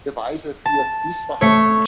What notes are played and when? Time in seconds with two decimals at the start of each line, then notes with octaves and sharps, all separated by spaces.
0.65 A5
1.41 A3 C#5